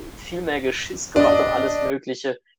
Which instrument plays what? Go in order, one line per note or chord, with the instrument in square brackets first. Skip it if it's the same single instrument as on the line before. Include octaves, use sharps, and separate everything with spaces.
[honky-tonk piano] D4 D#5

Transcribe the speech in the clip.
viel mehr Geschiss gemacht um alles Mögliche.